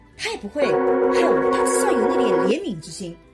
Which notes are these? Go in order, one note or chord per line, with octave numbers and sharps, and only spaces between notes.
C4 F#4 A#4 B4 C#5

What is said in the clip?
他也不会害我，他至少有那点怜悯之心，